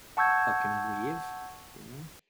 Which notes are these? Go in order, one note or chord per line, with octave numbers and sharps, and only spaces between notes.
F#5 A5 C#6 E6 G6 G#6